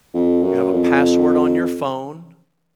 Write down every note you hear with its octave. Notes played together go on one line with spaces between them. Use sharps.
F2
F#2
F2